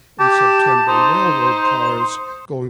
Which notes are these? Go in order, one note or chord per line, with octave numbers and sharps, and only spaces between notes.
G4 A5
D#4 C5